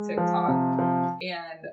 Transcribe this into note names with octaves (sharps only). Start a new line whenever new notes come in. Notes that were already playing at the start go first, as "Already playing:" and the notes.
Already playing: G#3
F3
C3
F3